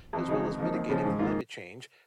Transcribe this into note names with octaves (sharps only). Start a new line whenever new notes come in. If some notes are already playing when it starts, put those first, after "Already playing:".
F2
C#3 G#3 D#4
F2
F3 A#3 D#4
D#2
C#3 F3 C#4
G#2
D#3 A#3 F4